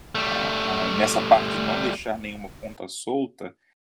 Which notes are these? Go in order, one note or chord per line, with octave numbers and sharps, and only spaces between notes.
G3 A3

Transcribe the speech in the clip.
ah, nessa parte de não deixar nenhuma ponta solta